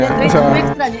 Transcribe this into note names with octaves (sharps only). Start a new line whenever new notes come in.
D2
D2
C#3